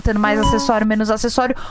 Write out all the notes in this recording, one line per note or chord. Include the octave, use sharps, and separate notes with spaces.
C#4
B5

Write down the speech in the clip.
tendo mais acessório, menos acessório,